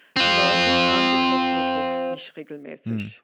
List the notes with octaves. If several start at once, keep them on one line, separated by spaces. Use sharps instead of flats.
C4 F4